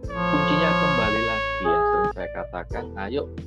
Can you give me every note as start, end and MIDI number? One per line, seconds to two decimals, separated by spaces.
0.10 1.17 53
0.10 1.71 73
1.65 2.09 68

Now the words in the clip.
kuncinya kembali lagi yang sering saya katakan, ayo